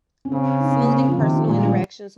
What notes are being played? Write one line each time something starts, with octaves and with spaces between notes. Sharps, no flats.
C#4
C#3 C4
D#4
C#4
A#3
C4
C#4
F3
C3 D#3
F3
A#2 G#3
G3
F3